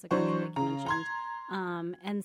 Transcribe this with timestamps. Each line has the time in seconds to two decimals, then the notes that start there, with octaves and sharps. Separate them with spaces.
0.11 E3 F#3 D4 C5 C#6
0.56 C#3 A#5
0.86 A#5 C6 G#6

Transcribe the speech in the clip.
the country, like you mentioned. Um, and